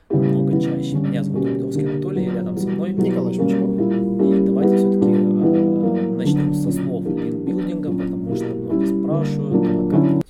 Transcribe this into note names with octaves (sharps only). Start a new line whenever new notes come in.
C#3 G3 B3 E4 G4
C#3 E3 B3 E4
D3 G3 C#4
B2 A#3 C#4 G4
D3 A#3 D4 G4
A#2 F#3 B3
E3 G3 B3 F#4
B2 F#3 B3 E4 G4
B2 G3 A#3 C#4 G4
A#2 G3 A#3 E4
G3 A#3 C#4 E4 G4
G3 B3 E4 G4
A#2 G3 B3 D4
E3 G3 B3 E4
F#3 A#3 E4
D3 F#3 B3 D4
A#2 F#3 C#4
E3 A#3 D4 G4
F#3 B3 D4
A#2 F#3 C#4
B2 A#3 E4 G4
G3 C#4 E4 G4
D3 G3 A#3
A#2 F#3 A#3 D4
D3 F#3 C#4 E4